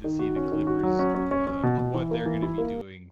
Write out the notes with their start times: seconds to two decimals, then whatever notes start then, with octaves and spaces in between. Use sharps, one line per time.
0.04 D#3
0.19 F#4
0.36 C#4
0.52 D#3
0.67 F#4
0.83 F#3
0.99 C#4
1.15 C#4
1.31 C#4
1.47 C#4
1.63 B2
1.78 B2
1.94 E3
2.11 A#3
2.26 E3
2.43 E4
2.58 A#3